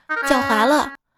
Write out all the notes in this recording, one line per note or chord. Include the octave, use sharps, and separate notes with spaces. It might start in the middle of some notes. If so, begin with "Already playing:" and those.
D#4
A#4
C#4